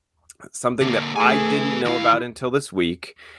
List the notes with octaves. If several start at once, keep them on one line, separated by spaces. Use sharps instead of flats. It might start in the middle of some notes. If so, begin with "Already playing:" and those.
D3 A#3
A3 G#4 B4 G#5
D#2 E4 F5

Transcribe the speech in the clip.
something that I didn't know about until this week